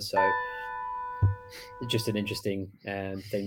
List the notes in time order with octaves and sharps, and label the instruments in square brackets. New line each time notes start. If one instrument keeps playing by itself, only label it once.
[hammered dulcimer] B4 A5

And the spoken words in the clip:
So it's just an interesting um, thing.